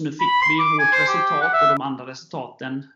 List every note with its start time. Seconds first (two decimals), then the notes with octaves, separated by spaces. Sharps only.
0.20 B5
0.42 C6
0.59 D6
0.79 G#5
0.92 C5
1.08 G4
1.41 F#5
1.53 E5